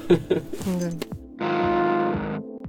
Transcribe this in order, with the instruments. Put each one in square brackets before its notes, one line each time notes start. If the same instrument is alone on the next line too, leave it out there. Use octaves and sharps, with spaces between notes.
[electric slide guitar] G#2 D#3 F#3 [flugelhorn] F4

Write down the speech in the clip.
Да.